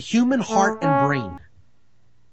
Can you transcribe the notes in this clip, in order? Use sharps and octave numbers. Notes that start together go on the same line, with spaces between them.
A3
C#4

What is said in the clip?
human heart and brain.